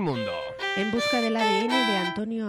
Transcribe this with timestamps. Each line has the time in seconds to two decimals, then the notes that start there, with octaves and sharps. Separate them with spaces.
0.13 C5
0.59 G4
0.98 D5
1.39 A4
1.69 E4 G5